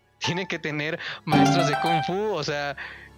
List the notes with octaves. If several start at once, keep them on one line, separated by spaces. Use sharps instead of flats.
A5
D3 G3 C#4 G5
F5
E5
G5
G5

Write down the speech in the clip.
tiene que tener maestros de kung fu, o sea,